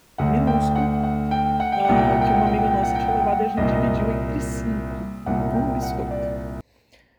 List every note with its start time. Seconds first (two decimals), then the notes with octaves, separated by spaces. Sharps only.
0.18 D2 D3 F#5
0.47 G5
0.75 F#5
1.04 F#5
1.31 G5
1.60 F#5
1.72 G5
1.85 C2 A#2 F#5
1.97 G5
2.09 F#5
2.21 G5
2.34 F#5
2.46 G5
2.58 F#5
2.71 G5
2.83 F#5
2.95 G5
3.08 F#5
3.20 G5
3.33 F#5
3.57 C2 A#2 D#5
5.26 C2 A#2 F#5
5.54 G5
5.83 F#5
6.11 D5